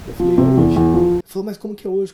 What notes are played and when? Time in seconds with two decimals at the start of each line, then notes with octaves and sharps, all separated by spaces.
0.20 F3
0.38 C3
0.58 E2
0.76 E2
0.94 F3